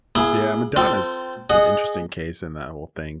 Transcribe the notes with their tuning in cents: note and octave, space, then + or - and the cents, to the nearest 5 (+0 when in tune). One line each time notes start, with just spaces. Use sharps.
B3 -45 E4 +15 G#4 +0
C4 -20 F4 +0 A4 +25
G#4 +0 D#5 -20 F#5 +0